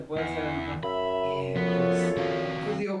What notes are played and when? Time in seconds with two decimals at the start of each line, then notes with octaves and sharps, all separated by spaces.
0.16 E2 E3 F#5
0.83 F#2 E5 B5
1.56 F3 B3 F4 A4 B4 C#5
2.17 D#3 C4 F#4 D5 F5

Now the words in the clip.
puede hacer enojar? Eh, pues, pues digo,